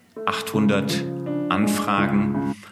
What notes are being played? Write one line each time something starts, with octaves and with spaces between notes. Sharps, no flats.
A3
C#3
F3
D4
G#3
C#2
C#3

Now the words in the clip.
800 Anfragen